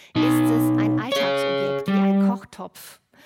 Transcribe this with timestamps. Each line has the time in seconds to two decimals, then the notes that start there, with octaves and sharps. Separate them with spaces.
0.16 B2 D#4
1.12 G#4 C#5
1.88 G3